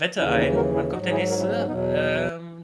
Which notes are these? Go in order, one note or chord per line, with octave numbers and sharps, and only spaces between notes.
D#2 C#3 E3 C#4 E4
B3 D#4
F#4 A#4
E4 G#4
G#2 F#3 D#4 F#4
E4 G#4
F#4 A#4
C#4 E4
B3
A#3 C#4
E2 B2 F#3 B3 D#4
B3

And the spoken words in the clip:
Wette ein. Wann kommt der nächste? Ähm,